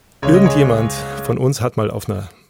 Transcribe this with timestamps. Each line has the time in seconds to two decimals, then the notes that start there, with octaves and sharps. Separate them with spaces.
0.22 C#2 C#3 G#3 C#5
0.34 D#5
0.46 G#4 C#5